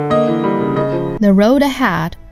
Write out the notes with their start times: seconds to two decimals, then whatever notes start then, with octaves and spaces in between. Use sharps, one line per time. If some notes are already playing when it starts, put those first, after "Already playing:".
Already playing: D3
0.10 A#3 D#5
0.27 E3
0.44 G3
0.60 C#3
0.76 C#3 D#5
0.92 F3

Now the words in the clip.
The road ahead